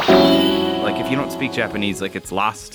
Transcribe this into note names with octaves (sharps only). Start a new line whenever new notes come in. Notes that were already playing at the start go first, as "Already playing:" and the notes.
F2 G3 C#4 E4 F#4